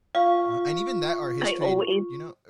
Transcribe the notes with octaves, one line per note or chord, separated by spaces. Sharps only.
F4 F5 C#6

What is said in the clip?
Uh, and even that art history, always- you know,